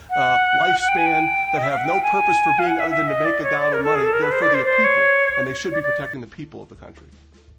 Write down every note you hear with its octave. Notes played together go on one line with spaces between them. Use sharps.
F#5
F#5
G5
G#5
G5
D#5
E5
F5
F#5
G5
G#5
F5
F#5
E5
E5
D#5
D5
C#5
D5
A#4
A4
G#4
A4
A#4
B4
C5
D5
C5
C5
C#5
D5
D5